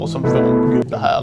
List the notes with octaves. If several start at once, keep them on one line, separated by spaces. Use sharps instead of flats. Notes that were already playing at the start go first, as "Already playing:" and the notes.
Already playing: G#2 E3
B2 A3 E4 B4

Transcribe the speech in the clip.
Och sen får en gubbe här.